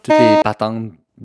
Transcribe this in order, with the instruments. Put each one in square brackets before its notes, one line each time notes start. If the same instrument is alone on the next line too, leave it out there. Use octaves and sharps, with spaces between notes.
[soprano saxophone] D#4